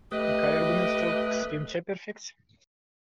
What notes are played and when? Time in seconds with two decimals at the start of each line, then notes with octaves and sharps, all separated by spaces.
0.12 A3 G4 B4 D#5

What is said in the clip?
care e argumentul tău? Să fim ce perfecți?